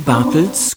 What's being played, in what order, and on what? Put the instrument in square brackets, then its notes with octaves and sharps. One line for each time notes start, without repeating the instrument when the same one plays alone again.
[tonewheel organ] B3
C4
D4